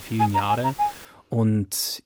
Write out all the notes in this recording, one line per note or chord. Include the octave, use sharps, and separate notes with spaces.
G#5
A#5
G#5
A#5
G#5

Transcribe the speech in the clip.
vielen Jahre. Und